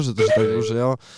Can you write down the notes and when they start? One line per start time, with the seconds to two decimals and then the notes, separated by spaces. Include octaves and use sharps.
0.19 A4
0.29 D#5
0.39 A4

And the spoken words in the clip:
Że, że tak, okay. że ja,